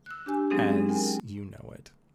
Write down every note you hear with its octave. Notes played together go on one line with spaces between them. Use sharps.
E6 F#6
D4 G4 G#5
F#3 G#3 C4 C#4 D#4 G#4
A#4 G5 G#5